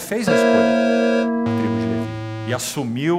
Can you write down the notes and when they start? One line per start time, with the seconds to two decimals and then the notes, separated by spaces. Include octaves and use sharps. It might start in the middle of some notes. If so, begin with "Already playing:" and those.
0.28 A#3 E4 A#4 C5 C#5
1.46 A2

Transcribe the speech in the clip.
fez a escolha, a tribo de Levi, e assumiu